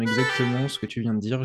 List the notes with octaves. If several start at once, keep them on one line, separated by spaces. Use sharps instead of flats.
B4
A4
G4